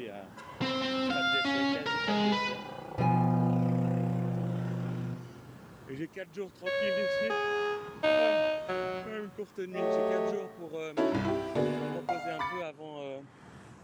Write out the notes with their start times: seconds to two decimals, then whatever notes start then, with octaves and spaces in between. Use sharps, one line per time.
0.62 C4
0.82 C4
1.11 F5
1.45 C#4
1.86 A#4
2.08 G#3
2.32 B4
2.98 B2 F3 D#5 G#5
6.67 C#5
7.30 G#4
8.03 D#4
8.69 F#3
9.73 F#3 A3 G4 C#5 D#5
10.97 C#4 D#4 E4 F#4 A4 C#5
11.12 C2 G2
11.25 E4 G4
11.55 D3 A#3 B3 D4 F#4 G#4
12.09 F5
12.39 B5 D6 A6 C#7